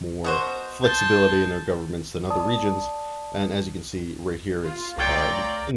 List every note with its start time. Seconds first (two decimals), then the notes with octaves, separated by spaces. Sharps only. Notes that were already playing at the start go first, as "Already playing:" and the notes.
0.24 B2 F#4 C5 D#6
0.84 A5 C6 G6 A6
2.30 D5 A5 D#6
4.62 F4
4.98 C#2 A3 F4 C#5 D5 G5 A#5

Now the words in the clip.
more flexibility in their governments than other regions. And as you can see right here, it's uh, in